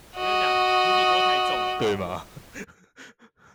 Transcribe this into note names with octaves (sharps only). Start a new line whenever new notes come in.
F#4 D#5